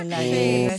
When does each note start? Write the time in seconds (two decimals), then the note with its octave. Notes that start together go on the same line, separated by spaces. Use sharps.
0.17 B2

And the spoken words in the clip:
En la guerra.